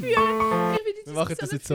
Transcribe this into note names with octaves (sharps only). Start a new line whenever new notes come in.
A3 C#6
C#6
F3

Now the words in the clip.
führen. Ich will die Wir machen das jetzt so.